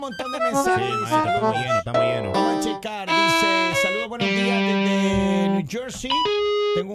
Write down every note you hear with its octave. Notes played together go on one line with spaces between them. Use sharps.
G6
D#6
E5
C#4
F#4
G4
E6
D#4
F5
A3
G5
E5
C2 E5
G3 D#4
E4
C#5
G3
B5
G#4